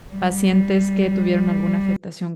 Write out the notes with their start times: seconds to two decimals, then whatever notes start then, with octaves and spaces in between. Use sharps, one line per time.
0.13 G3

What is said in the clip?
pacientes que tuvieron alguna afectación